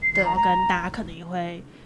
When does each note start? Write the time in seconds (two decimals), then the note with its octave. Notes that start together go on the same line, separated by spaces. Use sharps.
0.03 C7
0.14 C7
0.25 A#5
0.36 A#5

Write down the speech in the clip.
然后跟大家可能也会